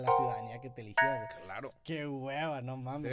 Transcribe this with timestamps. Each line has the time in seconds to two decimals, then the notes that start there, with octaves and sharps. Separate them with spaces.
0.07 A#4 C5 F#5 G5 A#5 C6
0.97 E5 A#5 F#6 G#6 A#6 C#7